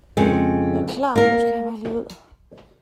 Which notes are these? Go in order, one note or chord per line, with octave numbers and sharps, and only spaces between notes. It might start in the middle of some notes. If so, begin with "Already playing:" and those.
F2 C#3 G#3
A#3 A#4